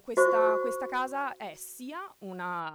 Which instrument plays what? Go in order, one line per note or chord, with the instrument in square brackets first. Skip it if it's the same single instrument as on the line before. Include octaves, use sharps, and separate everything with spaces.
[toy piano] F#4 C5 C#6